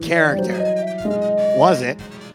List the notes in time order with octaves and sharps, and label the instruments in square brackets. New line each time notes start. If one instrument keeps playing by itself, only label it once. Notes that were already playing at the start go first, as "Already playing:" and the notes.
Already playing: [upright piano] E3
[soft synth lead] D5
[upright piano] G3
[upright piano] F#3 [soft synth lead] C5
[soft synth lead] D#5
E5
[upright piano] G#3 [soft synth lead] D#5